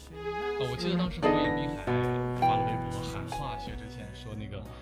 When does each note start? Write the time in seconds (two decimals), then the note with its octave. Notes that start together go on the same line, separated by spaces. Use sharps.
0.11 G#4
0.74 F3
1.23 D3 E3 B3 D#4 G#4 A4 D5 D#5
1.44 A#6
1.87 B2 F#4
2.42 E3 G5
3.32 G#5